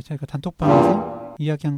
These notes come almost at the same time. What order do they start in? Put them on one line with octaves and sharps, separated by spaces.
G2 E2 A#2